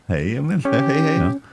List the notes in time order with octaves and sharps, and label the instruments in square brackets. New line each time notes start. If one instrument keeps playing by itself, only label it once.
[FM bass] C#4 [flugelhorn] G4